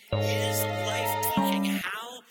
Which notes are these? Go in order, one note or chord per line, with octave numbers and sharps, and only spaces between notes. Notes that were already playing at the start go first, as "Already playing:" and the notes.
G#2 A4 C#5 D#5 F5
A#5
G3 C#4